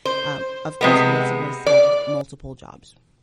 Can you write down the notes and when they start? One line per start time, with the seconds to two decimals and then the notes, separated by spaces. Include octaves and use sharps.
0.05 C5
0.81 C3 G#3 B3
1.66 D5